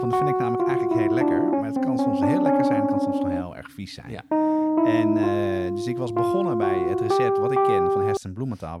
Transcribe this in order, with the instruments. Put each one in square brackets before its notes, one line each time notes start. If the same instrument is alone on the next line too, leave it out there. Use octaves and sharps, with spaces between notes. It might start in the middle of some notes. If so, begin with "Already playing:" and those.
Already playing: [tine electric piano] F#4
F#4
F4
E4
D4
C#4
C4
C#4
D4
C#4
D#4
E4
F4
F4
F#4
G4
G4